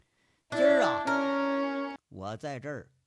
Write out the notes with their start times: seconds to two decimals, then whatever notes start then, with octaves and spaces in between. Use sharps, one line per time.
0.52 D4 E4
1.07 C#4 A#4